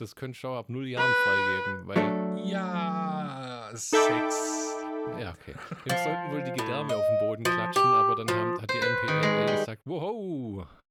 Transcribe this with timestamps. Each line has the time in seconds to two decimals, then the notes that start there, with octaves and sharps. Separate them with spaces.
0.98 B4
1.96 F#3 A3 D4 A4
3.93 D#4 A4 E5 G5 B5 D6
5.89 F3
6.58 A2
6.89 D#5
7.45 F3
7.76 G4
8.28 F3
8.69 C5
8.82 B4
9.08 D#3
9.23 G#3
9.47 G3